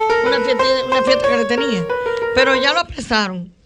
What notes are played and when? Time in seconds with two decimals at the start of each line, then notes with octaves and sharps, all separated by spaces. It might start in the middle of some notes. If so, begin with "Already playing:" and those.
Already playing: A4
0.10 A#4
0.26 B4
0.59 C5
0.92 C5
1.07 D5
1.24 C#5
1.57 A#4
1.90 B4
2.06 A#4
2.22 A#4
2.39 B4
2.54 C5